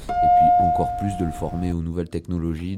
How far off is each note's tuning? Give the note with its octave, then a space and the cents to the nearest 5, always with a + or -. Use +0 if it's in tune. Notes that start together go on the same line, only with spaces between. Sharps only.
F5 +30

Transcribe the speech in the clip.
et puis encore plus de le former aux nouvelles technologies.